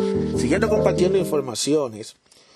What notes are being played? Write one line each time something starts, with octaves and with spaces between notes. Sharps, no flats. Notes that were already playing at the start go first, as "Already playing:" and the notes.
Already playing: G3 A4
D#2
D#2
D#2
D#5
D#3 A4 C5
G3
D#4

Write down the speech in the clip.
Siguiendo compartiendo informaciones,